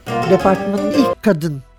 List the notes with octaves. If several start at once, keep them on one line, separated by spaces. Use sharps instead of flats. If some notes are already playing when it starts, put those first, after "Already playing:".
B2 A#3 F4
F4 F#4 A4
F#2 D#3 C#4
G3
D4
F3 A#3 C5